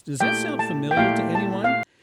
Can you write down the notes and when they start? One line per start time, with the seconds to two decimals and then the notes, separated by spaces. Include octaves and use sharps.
0.20 A#2 A3 E4 G4 G5
0.59 A5
0.91 G5
0.97 A#2 A3 E4 G4 F5
1.35 A5
1.64 F5